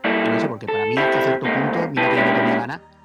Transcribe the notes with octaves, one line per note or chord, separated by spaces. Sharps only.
G3 A#3 E4 A4 D5
A4
C4 E4 G4 A4
G#2 C3 A3 A#3 C4
C2 A2 E4 G4 B4 A5
G#3 A#3 C#4 D4 E4 G4